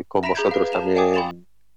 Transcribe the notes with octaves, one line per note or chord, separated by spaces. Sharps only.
E5 A#5 B5 A#6 B6 D7
G#4 A#5 G6 G#6
B4 F5
A5 E7 F7
D5 F5 G5 G#5 D6 D#6
G5 B5 C6 A6 E7 F7